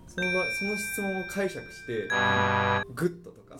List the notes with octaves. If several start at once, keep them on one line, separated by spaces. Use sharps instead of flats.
G6 D7
G2 B2 G#6